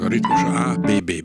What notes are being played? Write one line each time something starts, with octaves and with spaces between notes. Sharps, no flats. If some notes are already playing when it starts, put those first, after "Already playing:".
Already playing: C#3 F#3 A3
B5
F#2 D3 F3 C#4 A5
C#3 G#3 D4